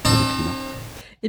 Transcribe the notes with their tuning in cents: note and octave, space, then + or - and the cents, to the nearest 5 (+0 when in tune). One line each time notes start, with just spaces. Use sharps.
C4 +35 D#4 -40 A5 +0